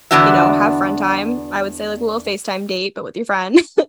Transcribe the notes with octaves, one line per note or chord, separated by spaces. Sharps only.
E2 D3 B3 D4 F#4 E5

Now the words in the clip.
you know, have friend time. I would say like a little FaceTime date, but with your friend.